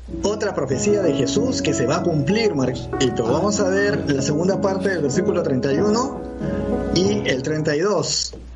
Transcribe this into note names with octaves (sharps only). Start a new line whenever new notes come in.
F#2 E3
C#2 B2 G#3
E4
C#4
F#2 C#3 E3
E4
F#2 E3
G#4
E2 B2
F#4
F#2 E3
C#4
F#2 C#3 E3
G#3
F#2 C#3 E3 G#3
B3
F#2 E3 G#3
G#3
C#2 C#3 E3 B3
F#2 C#3 E3 G#3
G#3
G#3
B3
C#2 B2